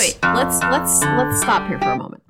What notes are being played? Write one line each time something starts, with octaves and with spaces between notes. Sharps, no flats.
F2
F2
D3
G3
G4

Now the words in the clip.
wait, wait. Let's let's let's stop here for a moment.